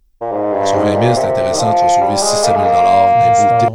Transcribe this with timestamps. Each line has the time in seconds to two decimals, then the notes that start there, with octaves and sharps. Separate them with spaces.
0.21 A#2
0.32 G#2
0.53 G2
0.74 G#2
0.95 A#2
1.16 C3
1.54 D#3
1.59 F3
2.01 G3
2.23 G#3
2.44 A#3
2.56 G#3
2.65 A#3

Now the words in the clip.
Fait que Sur 20 000, c'est intéressant, tu vas sauver 6-7 000 d'impôts bon.